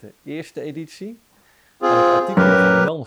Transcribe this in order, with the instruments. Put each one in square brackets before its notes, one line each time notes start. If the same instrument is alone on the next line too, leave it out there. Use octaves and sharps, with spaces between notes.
[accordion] C4 F4 G#4
[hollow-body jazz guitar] F#2 [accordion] G4 A#4 B4